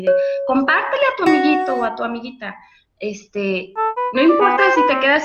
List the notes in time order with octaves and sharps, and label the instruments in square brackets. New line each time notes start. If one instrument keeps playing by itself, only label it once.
[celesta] C#5
[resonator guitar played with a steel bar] F#4
[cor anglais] A4
B4
C5
D5
B3
C5
B4
C4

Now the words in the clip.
de, compártele a tu amiguito o a tu amiguita, este, no importa si te quedas